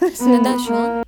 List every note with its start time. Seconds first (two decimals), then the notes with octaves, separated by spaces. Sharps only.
0.21 B3
0.66 A#3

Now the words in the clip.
Şimdi- Neden şu an?